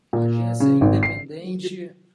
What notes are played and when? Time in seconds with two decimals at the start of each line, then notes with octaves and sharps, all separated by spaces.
0.13 A#2
0.60 C#3
0.81 G#1
1.03 C7